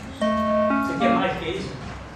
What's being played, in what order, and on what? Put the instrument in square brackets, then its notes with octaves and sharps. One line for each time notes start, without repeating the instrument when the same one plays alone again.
[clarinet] A3 [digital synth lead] D#5
[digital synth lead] C#4
[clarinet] A#3